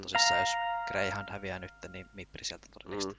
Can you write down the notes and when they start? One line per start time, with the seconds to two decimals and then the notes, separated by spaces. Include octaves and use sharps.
0.15 F5 A#5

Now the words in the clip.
Tosissaan jos Greyhound häviää nyt, niin Mipri sieltä todennäköisesti mm.